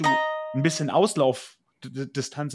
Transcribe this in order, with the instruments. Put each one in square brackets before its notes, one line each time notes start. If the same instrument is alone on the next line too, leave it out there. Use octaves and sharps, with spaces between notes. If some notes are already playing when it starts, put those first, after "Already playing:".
[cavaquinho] D#5 A#5